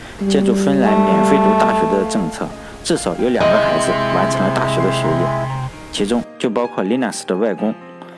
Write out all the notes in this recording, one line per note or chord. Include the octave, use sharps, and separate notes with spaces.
G3
A3
C3 G#3 E4 D#5